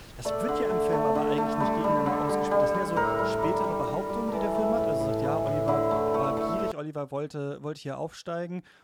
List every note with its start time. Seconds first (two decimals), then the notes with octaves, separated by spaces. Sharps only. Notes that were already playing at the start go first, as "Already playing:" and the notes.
0.25 A3 D5
0.48 D3
0.70 A3
0.92 A3
1.15 D3
1.38 A3
1.60 G3
1.84 G3
2.06 D3
2.29 G3
2.51 G3
2.74 G3
2.96 A2 A#4
3.19 G3
3.42 G3
3.64 G3
3.87 G3
4.09 G3
4.28 E3 A4 A#4
4.55 A3
4.78 A2
5.00 A2
5.24 E3
5.46 A2
5.68 D3 E4
5.91 A3
6.14 A3
6.37 A3